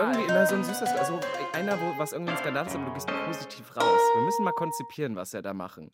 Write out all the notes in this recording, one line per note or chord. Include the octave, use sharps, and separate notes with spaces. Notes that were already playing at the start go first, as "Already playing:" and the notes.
C4
D#4
B3
F#5
B3
C#5
C4
F4
C5
G#4
D4 E4 C5 D5 F5
F#2 C#3
G#3 C#4 A4 C5 D#5
A#4